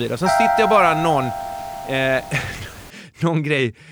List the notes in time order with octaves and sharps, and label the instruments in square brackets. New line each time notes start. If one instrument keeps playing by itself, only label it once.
[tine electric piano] E5 F5 G5 A#5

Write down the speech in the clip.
vidare. Sen sitter jag bara någon eh, någon grej,